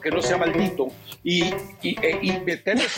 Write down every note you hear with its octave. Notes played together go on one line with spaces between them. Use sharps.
G2
B2
F#3
G3
E3
F#3
F#3
G3
A3
G3
F#3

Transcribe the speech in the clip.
que no sea maldito, y, y, y meterles